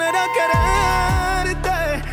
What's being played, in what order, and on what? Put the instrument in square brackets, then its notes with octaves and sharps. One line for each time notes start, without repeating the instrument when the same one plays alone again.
[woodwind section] B4 A#5 C6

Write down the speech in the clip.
era quererte,